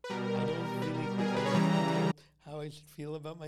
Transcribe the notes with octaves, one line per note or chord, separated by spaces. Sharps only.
B4
B2 G3 A#4
B2 G3
B2 G3 B4
A#4
A#4
B2 G3 G#4
A#4
B4
C#5
C#3 E3 G3 A#5
C#3 E3 G3